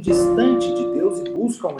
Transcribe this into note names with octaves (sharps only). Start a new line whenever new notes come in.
F4 D5